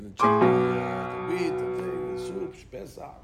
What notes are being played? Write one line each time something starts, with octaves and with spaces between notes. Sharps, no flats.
A2 G#4 C6 D6
B1 B2